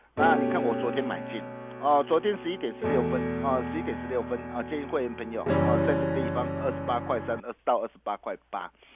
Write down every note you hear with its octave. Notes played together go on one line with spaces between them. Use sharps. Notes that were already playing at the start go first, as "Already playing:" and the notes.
B2 A3 C#4 G4
E2 B2 A3
F#1 F#2 E3 G3 C#4